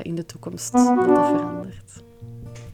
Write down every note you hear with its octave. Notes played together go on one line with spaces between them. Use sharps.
B3
B3
F#4
D4